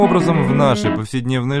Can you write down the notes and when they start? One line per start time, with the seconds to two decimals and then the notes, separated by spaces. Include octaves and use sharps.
0.02 A#3 B3 B4 D#5 E5 G#5
0.20 C3 F#3 D#4 E4 F#4
0.34 F#3 G4 A#4 B4
0.48 F#3 G#3 B3
0.67 G#3
0.84 F2 G#3 D#4 E4